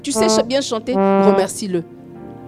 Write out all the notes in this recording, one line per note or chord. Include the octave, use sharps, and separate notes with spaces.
A3
G3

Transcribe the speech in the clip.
Tu sais bien chanter, remercie-le.